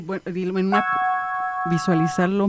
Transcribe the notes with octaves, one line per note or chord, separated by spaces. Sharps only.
F#5 C#6 E6 G#6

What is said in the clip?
bueno, en una, visualizarlo